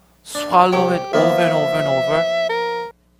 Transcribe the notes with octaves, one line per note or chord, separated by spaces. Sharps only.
D4
C2 G4 C#5
F3 A#3 B3 E5
A#4